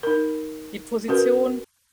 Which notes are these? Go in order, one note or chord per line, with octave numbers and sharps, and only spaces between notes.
D#4 A#4
C#4 F#4 A#4 B4